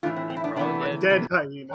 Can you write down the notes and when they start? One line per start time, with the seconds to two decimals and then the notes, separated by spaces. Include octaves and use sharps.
0.03 A2 E3 A3 D4 F4
0.16 C4
0.30 C4
0.37 E4
0.44 B3 D4
0.56 C3 E3 A3 B3 D4
1.10 C3 E3